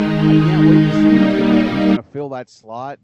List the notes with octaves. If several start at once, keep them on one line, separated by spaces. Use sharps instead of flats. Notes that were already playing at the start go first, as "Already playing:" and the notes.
Already playing: D#3 G#3 D#4
G3 A#3 D#4